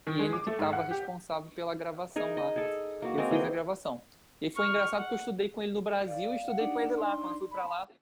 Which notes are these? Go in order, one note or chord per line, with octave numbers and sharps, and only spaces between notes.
D#3
G#3
D6
A3
G#2
F#5
G4
D#4 G#4 A#4
D#5
G#4 A4
A#3 F#4
G#3 A#3 C4 A#4
E3 G#4 G5
C#6 F6
F#5
D5 F5
F#5
D4 D#4 D5
C6
B5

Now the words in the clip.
E ele que estava responsável pela gravação lá. Eu fiz a gravação. E foi engraçado porque eu estudei com ele no Brasil e estudei com ele lá, quando fui para lá.